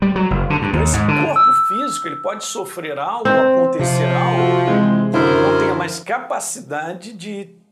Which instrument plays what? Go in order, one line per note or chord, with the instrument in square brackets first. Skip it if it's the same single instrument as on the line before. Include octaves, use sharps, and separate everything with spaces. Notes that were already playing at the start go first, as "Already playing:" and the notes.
[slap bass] G3
F#3
F#1
D3
G2
D#2
G#2
D3
[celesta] E6
[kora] C4
[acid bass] C3 [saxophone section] F3
[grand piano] F4 F#4 A4
E3 G#3 C4
[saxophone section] F#2 A#4 C5 [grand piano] D3 E4